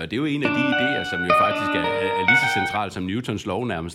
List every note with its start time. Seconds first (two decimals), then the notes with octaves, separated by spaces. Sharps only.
0.45 D4
0.72 F#5
1.30 D#5
1.51 D4
1.84 A#4
2.28 F#5
2.43 G5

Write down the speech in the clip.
Og det er jo en af de idéer, som jo faktisk er, ja. er, er lige så central som Newtons lov nærmest.